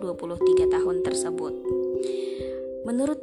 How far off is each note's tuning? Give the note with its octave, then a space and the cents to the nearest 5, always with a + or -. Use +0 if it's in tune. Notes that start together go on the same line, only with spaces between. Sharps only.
F#4 +0
F#4 -5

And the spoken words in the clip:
23 tahun tersebut. Menurut